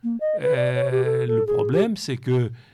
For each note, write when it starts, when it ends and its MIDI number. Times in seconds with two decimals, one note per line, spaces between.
0.04 0.17 58
0.20 0.37 75
0.42 0.53 71
0.57 0.69 74
0.75 0.90 73
0.91 1.04 67
1.05 1.27 69
1.27 1.46 69
1.47 1.71 68
1.72 1.81 67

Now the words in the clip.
Le problème, c'est que